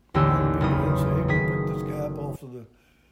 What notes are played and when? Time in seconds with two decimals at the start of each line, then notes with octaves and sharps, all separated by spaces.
0.14 A1 D#2 D3 G4 G#5 E6
0.61 F#1 E2 D#6
1.28 D#3 G#4 D#6 B6